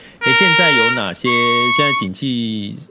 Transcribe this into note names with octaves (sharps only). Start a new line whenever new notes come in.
A#4
C#6